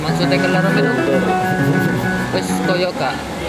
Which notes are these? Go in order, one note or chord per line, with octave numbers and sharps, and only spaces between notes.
E2
C#3
F#3
E3
B3
B3
E4
F#3
F#4
F#3
C#3
F#3
B2
F#3
B2
F#2
F#2
E3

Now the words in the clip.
Maksudnya kelerem itu luntur wis koyo gak